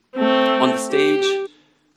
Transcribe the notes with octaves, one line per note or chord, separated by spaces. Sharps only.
A3 C4
G4